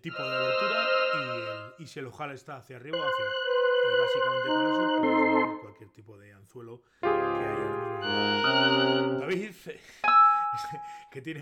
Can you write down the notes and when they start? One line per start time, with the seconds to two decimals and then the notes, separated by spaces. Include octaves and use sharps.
0.11 C5 D#5 E6 F6
2.93 C5 F#6
3.44 B4
4.47 D#4
5.03 C4 A4 C6
7.03 C#2 G#2 F4 G4 G#4
8.04 G#2 A#4 F#6
8.44 C3 C#4 D#6 F6
10.04 G#5 E6